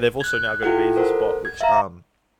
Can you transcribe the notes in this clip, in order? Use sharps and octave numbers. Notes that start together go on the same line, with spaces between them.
F#6 G#6
E4 F4 G4 A4 F#5
A4 A#4 C5 F#5
G#6
E5 F5 A#5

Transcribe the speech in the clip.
They've also now got a visa spot, which um,